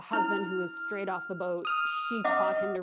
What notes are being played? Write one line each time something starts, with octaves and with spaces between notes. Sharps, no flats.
E4 F6
D#6 F6
D#5 F#5 D6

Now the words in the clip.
husband who was straight off the boat. She taught him to